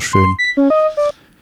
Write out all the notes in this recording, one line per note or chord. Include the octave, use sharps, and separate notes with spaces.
C6
B6
C#4
D#5
D5